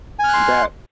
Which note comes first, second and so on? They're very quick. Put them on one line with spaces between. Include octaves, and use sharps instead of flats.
G#5 F6 F#6 C6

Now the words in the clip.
that